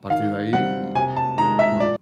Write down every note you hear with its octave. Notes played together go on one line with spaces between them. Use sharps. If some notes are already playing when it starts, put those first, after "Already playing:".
D#3 F5
G3 C4 F#5
C3 G#5
A5
D#3 G#3 A#5
E5
A#2 D5